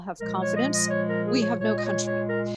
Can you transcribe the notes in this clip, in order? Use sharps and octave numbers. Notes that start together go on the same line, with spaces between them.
A#2 F3 G#3 A#4
C#5
D#5
D#5
C#5
A#4
G#4
C#5
A#2 G#3 C#5
D#5
C#5
C#5
A#4